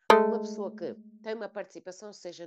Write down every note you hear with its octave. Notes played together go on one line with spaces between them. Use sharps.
G#3 A3